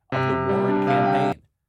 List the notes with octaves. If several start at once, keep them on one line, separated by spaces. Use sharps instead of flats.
C3
C3
G3
D4
C3 F5
C3 G5